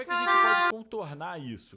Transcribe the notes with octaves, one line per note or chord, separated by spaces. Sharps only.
F4
G4
F4